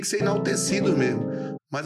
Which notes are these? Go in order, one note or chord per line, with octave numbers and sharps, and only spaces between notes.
C3 E3 F#3 A4 A#4 E5
A4
G3 C4 C#4
D3 G3 C4 D#4 A4
G#3 G#4
C4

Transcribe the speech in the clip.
que ser enaltecidos mesmo. Mas